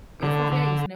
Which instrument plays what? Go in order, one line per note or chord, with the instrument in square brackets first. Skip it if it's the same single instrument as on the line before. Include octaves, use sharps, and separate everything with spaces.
[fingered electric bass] D3
D3